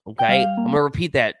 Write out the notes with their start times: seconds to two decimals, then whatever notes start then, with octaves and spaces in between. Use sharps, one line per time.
0.19 G5
0.29 G3 F5
0.57 A#3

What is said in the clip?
Okay. I'm going to repeat that.